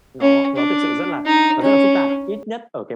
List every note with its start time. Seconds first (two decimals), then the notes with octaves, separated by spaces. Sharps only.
0.20 C#4
0.56 D4
1.26 D#4
1.61 C#4